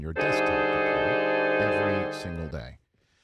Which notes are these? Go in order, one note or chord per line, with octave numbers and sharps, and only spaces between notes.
D3 G3 D#4 G#4 A4 C5